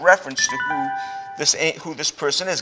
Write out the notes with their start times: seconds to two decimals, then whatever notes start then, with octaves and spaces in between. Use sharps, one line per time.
0.39 A6
0.49 B5
0.60 F#6
0.70 G5